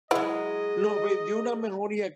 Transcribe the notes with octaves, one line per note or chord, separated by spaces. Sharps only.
F#3 G#3 E4 D#5 F#5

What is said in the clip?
Nos vendió una mejoría